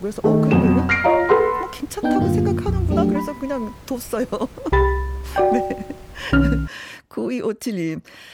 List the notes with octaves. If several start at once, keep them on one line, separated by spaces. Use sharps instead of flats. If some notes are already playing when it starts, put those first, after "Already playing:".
D#3 A3 A4
F2 B2 F#3 E7
F6 A#6 C7 D7
F4 C#5 D#5 F5 A#5
A4 B4 F#5 B5 C6
B3 D4 D#4 G5 G6
F#2 A2 D3 A#3 F4
A#1 F2
F3 F#3 A3 D4 G4
B5
C2 G4 B5 A6
F#4 D5 G5
B1 D#3 C#4 F6